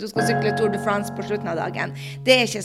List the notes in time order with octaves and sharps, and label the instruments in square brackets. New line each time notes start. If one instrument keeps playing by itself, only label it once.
[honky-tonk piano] F#1 F5 G#6 [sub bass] C#3